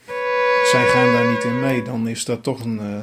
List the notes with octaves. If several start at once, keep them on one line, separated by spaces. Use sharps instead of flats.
B4 C#5